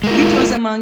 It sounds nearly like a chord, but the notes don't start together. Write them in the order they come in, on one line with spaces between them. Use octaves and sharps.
G#3 A#4 E4 F4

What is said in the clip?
Git o zaman